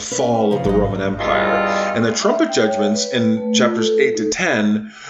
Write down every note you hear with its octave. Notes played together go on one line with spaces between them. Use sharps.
C#4 B4
C#3 F3
G#1 F#3 D#5
E2 G2 G3 F4 A4 D#5
E5
G5
C#5
B4
A3
F4
A4
D#4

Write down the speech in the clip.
fall of the roman empire. And the trumpet judgments in chapters 8 to 10